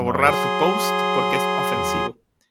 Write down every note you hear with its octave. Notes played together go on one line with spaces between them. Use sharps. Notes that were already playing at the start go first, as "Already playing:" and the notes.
F#3 G#4 C6 D#6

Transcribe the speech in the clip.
borrar tu post porque es ofensivo.